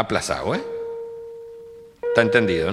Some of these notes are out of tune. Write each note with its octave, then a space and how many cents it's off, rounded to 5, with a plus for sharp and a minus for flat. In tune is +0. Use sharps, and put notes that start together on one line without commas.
A#4 -15
A#4 +45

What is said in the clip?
aplazado, ¿eh? Está entendido,